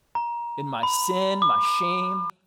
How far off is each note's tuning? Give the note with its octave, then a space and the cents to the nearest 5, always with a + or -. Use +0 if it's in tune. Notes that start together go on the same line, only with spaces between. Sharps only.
A#5 +20
B5 +25
D6 +40